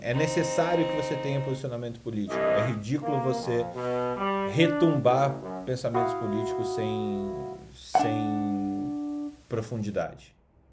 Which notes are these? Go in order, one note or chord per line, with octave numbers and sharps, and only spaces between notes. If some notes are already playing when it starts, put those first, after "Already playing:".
C4 D#4
C2 G2 E3 D#5
A#3
F2
B2
G3
D4
A1
F#2
E4 F#4 F5 D#6
D4 F#5